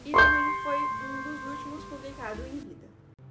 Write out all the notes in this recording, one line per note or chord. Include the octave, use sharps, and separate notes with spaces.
C6 C#6 G6